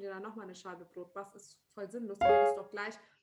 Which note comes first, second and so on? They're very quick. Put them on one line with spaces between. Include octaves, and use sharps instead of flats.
F5 C#5 G#4